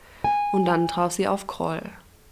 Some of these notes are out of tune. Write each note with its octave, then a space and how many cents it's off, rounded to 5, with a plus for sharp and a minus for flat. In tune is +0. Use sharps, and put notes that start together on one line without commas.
G#5 -15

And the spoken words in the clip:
Und dann traf sie auf Kroll.